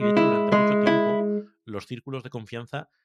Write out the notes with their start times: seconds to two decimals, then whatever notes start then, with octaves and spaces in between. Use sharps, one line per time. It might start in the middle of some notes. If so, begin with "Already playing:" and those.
Already playing: G#3
0.17 E4
0.52 G#3
0.87 E4